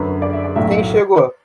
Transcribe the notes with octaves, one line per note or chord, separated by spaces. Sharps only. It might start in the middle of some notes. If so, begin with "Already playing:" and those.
Already playing: F#2 D3 F#3 B4
D5
E5
D5
B1 A2 F#3 A3 E5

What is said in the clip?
Quem chegou?